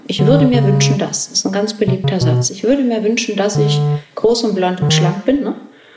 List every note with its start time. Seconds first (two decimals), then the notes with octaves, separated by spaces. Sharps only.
0.19 D3
0.30 D#3
0.40 D3
0.54 C#3
1.87 C3
2.04 C#3
2.21 B2
3.55 D3
4.82 D3
4.89 D#3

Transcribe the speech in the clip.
Ich würde mir wünschen, dass. Das ist ein ganz beliebter Satz. Ich würde mir wünschen, dass ich groß und blond und schlank bin. Ne?